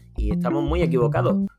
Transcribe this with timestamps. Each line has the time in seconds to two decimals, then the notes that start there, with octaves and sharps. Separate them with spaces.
0.18 A1
0.31 F3
0.50 E4
0.68 C2
0.82 E3
1.02 D3
1.16 B2
1.30 G3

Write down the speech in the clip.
y estamos muy equivocados.